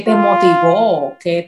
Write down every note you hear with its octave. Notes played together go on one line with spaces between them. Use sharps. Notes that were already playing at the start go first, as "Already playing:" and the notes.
F4